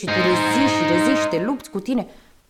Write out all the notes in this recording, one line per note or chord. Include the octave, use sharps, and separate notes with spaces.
D#4 C5